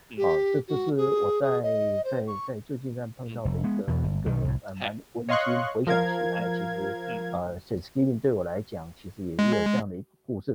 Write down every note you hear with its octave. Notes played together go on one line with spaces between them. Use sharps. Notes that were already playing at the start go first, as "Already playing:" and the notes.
G4
F#4
G#4
G#4
D#5
C5
C#6
F1
G#3 B3
E2 B2
G1
B1 D#3
C2 A2
C#5 D#5 F5 C6 C#6 F#6
F3 A#4 F5 G#6
G#3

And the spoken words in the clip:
哦，这这是我在在在旧金山碰到的一个一个呃蛮温馨，回想起来，其实 呃，Thanksgiving 对我来讲，其实也也有这样的一个故事。